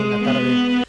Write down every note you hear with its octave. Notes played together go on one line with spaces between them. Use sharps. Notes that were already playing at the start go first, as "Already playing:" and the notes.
Already playing: G#3
B3